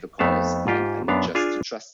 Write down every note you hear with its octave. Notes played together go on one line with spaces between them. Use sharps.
F2 A3 B3 D#4 F5 A5
G#2 F4 G4
F#2 B3 D4 F5
D4 F4 G#4 F5 G#5